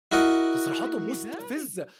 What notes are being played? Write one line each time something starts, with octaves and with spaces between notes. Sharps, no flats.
E4 F#4 A#4 D#5 F#5